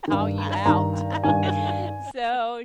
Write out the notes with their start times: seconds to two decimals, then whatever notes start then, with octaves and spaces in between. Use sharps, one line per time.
0.08 G2 D#3
0.65 G2 D#3 A#5
1.24 G2 D#3 G#5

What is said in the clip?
to call you out. so